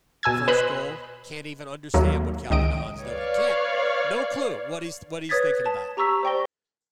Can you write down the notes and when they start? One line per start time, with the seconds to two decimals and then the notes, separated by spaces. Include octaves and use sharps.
0.23 B2 G#5 E6 G#6
0.48 B4 C5 D#5 B5 F#6
1.94 D#2 F#3 A3 A#3
2.50 C#2 D#3 D#5 D7
3.01 B4 C#5 D5 F5
5.29 B4 C#5 D#6 G#6 A6 B6
5.66 A5
5.97 G4 A#5 C#6 E6 B6
6.23 C5 D5 G5 C#6 A#6 G7